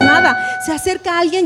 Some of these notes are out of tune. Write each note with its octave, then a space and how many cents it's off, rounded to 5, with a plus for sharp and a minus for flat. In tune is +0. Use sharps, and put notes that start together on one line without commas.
F#5 +15